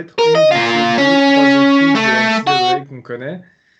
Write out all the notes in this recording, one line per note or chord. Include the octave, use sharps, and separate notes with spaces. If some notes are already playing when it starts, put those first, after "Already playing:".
A#4
D#5
A#2 F4
C#4
A3
F#4